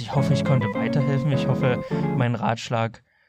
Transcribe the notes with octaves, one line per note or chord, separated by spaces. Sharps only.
C5
G#2 E3 G#3 C#4 C#5
C#5
C5
B4
C2 A#2 G3 A#3 C#4 C5
C#5
C5
F#2 C#3 E3 G#3 B3 C#5
C5
D#2 D3 F3 A3 C#4 A4
G#4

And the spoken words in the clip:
Ich hoffe, ich konnte weiterhelfen. Ich hoffe, mein Ratschlag